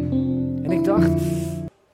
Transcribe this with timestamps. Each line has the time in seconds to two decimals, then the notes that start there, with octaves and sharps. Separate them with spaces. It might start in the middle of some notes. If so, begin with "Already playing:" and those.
Already playing: F2 C3 F3 D4
0.12 C4
0.69 E4
0.97 F2 D3 F3 E4